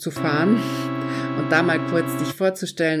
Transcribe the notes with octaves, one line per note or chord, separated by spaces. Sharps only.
C3 C#4 E4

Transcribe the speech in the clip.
zu fahren und da mal kurz dich vorzustellen